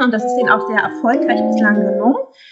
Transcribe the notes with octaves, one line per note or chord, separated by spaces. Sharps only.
B3 B4 F#5
F#4 G4 A5 C6
D#4
C#4 D4 E4 F4 D5 D#5
A3 D#4 F#4 C5 F#5 G#5
F#4 G#4 C5 D5 E5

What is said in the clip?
Und das ist denen auch sehr erfolgreich bislang gelungen.